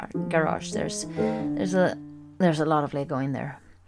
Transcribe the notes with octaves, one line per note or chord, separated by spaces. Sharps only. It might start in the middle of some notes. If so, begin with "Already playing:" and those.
F3
G#3
E3
D#3 A3 A#4 C5
D3